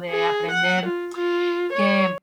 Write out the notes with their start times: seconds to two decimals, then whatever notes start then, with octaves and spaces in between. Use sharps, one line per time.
0.10 G#4
0.51 F#5
0.86 F4
1.14 F4
1.72 C#5